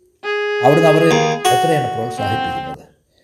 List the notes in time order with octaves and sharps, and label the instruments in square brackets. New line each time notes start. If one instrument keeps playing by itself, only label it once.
[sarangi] G#4
[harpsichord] D#2
F#4
[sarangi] C4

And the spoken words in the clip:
അവിടുന്ന് അവരെ എത്രയാണ് പ്രോത്സാഹിപ്പിക്കുന്നത്?